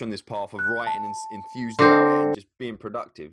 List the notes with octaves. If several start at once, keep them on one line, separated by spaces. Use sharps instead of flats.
F#6
A5
D3 C4 C6 D6 A#6